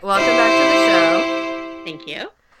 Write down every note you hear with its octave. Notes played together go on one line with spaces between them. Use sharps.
E4 G4 C5